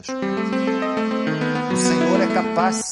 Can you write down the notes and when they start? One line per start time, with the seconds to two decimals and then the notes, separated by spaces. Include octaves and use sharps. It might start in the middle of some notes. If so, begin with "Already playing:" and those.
0.09 C4
0.22 G3
0.37 A3
0.53 C4
0.67 A4
0.82 D#5
0.97 A3
1.11 C4
1.27 D#3
1.41 B3
1.55 B3
1.70 F#3
1.85 B3
2.01 E4
2.15 A3
2.30 A3
2.44 A3
2.59 A3